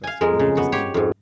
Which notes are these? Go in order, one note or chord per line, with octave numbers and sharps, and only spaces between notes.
F5 G#5
F2 G#3 A#4
C#3
B3 F#4
G4 C#5 C6
F2 G#2